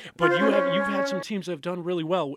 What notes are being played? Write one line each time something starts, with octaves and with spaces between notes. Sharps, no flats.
F4
C5
C#4
C#4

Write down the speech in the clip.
but you have you've had some teams that have done really well.